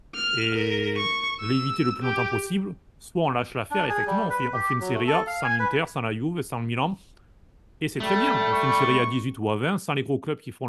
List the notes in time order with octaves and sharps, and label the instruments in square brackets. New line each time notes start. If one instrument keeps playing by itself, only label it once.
[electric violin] F6
A#4
C#6
E6
G4
[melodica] D4
G#4
G3
B4
G4
F#3
A3
A4
F5
G#5
B4
[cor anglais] G3 [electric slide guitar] A3
[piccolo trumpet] C#6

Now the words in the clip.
et l'éviter le plus longtemps possible, soit on lâche l'affaire, effectivement, on fait, on fait une Serie A sans l'Inter, sans la Juve, sans le Milan, et c'est très bien. On fait une série à 18 ou à 20 sans les gros clubs qui font